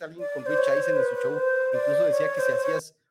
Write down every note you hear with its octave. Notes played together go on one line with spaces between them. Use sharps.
D5
C5
C#5
C5
B4
B4
C5
D5
C#5
C5
C#5